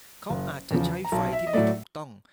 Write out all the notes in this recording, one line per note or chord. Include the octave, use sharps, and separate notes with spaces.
F#1
E2 C#3 F3
A#5
B1 A5
E5
D#5
A2 F#3 A3 D5